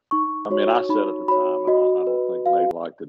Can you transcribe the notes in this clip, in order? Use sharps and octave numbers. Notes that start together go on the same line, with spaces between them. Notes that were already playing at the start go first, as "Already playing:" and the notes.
D#4 C#6
F#4 C#5
D#4 B5
F#4 C#5 B5
F#4 D#5
B4
F#4 F5